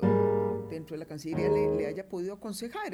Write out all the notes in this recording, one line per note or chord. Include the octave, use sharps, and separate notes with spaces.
G#2 G3 A#3
D#2 D#3 G#3